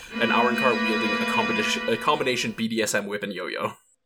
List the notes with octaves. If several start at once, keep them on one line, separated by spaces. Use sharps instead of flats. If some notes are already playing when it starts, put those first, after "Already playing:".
A3 A#3 B4